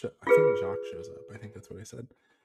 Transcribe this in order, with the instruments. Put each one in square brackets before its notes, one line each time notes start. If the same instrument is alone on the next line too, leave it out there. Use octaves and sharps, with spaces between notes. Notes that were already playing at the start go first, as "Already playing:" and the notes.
[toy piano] F4 G#4 B4